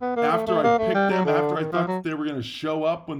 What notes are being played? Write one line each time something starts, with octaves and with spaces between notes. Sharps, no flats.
B3
A#3
A3
A3
A#3
A3
G3
F#3
D3
D#3
F3
F#3